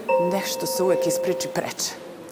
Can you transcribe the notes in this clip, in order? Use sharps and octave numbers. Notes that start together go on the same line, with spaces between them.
C5 A#5 E7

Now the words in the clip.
nešto se uvek ispriči preče